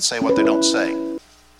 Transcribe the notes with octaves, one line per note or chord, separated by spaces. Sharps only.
C#4
B4
E4
B4